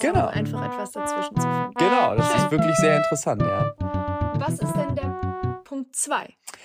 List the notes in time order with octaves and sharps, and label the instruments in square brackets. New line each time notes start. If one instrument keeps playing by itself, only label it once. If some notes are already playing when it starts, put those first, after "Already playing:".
Already playing: [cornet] A3
[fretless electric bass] F#2 B2
A2 D3
[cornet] B3
D4
[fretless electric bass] B2 E3 [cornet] B3
[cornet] B3
[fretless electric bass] B2 E3 [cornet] D4
[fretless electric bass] D3 F#3
[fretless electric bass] E3 A3 [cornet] E5
[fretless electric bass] D3 F#3
[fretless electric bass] B2 E3 [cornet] D5
[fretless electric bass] A2 D3
[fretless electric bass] F#2 [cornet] D4
[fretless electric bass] F#2
F#2
E2 A2
A2 D3
B2 E3
[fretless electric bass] D3 F#3 [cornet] E4
[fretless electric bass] E3
D3 F#3
F#2 B2
[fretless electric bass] F#2 [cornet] F#4
[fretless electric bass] F#2
F#2 B2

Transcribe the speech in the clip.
Genau. einfach etwas dazwischen zu finden. Genau, das Schön. ist wirklich sehr interessant, ja. Was ist denn der Punkt zwei?